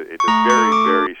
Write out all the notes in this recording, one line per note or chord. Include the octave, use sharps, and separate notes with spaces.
C#6
A3 A#5
C#6
A4
D6
D4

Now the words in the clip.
it's a very very